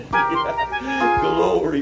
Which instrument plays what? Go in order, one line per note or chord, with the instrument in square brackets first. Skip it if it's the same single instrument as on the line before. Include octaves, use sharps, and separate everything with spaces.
[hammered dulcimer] G4 A#4 [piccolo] G#5
[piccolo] C6
A#5
G#5
G#5
[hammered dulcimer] F4 G#4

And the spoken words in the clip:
Glory